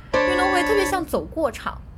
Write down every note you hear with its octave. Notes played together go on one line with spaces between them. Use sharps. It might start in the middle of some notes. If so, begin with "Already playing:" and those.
D4 C5 C#5 A5 B5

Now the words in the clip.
运动会特别像走过场，